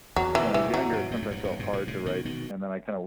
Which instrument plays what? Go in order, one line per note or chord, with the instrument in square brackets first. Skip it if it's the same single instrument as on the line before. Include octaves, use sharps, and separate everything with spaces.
[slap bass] E2 [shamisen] F#3
[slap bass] B2 D#3 [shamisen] E3
[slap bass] A2 C3 [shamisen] E3
[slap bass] A2 C3 [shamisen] F#3
[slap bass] G2 B2
F#2 A2
F#2
E2 G2
F#2
E2 G2
G2 B2
A2 C3
A2 C3
B2 D#3
B2 D#3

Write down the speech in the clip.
when I was younger, it sometimes felt hard to write, and then I kind of